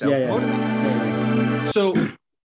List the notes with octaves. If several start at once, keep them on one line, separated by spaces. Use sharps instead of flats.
B2 A3 D4 G5
A4